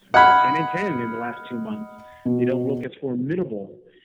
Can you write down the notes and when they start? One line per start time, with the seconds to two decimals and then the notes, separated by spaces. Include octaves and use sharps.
0.14 D#5 F#5 B5 F6 G#6
2.25 B2